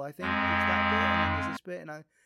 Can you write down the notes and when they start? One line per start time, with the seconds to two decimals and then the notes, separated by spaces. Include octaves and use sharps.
0.21 F2 G#3